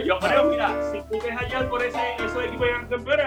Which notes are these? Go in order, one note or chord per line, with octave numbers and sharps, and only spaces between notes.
D4
B3 D4 F4 A4
G#4
D3 C4 G4
D4 F5 F#5 G#5 A#5
C#4 D#4 F4 A#4 C#5